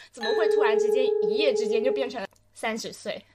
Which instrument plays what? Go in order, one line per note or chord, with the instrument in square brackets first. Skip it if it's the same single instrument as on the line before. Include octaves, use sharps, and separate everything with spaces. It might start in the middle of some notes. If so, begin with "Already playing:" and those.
[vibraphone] G#4 A4 G#5